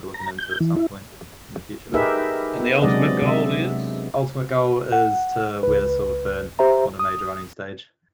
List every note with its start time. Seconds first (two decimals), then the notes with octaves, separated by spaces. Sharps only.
0.14 A#5
0.38 G6
0.60 E3
0.76 E4
1.94 D#4 G4 G#4 A#4 B4 E5
2.60 B3
2.82 C3 F#3 G#3 D4 D5 D#5
3.22 C3 E5
4.92 F#5
5.63 C#2 B4
6.59 G4 C5 E5 A#5
6.99 D#6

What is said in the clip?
to looking into at some point in the future there. And the ultimate goal is Ultimate goal is to wear silver fern on a major running stage.